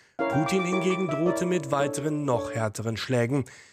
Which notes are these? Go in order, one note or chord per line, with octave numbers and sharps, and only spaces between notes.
C#4 E4 A#4 C#5 F5
G5
D6
D6
E4 G4 A#4 C#5 D6
D6
E5
E4 A#4 C#5 D5
D4 A4 C#5
D4 A4 C#5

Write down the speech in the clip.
Putin hingegen drohte mit weiteren noch härteren Schlägen